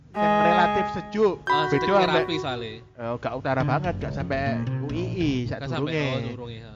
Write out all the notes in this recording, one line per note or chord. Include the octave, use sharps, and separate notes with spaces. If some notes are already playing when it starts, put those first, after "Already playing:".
G#3
F#4 B5 G6
D3
F#1
C#2
F2
F#1
A#2
C3
A#1
E1